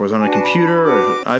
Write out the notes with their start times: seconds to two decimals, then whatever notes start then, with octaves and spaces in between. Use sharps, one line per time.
0.20 D4 F#4 B4 G#5
0.31 A5
0.43 B5
0.57 A5
0.63 B5
0.83 D4 F#4 B4 D6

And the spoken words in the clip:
Was it on a computer or iPhone?